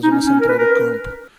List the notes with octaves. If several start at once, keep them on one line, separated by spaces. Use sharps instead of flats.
D#4
C#4
C#4
A#4
B4
A#4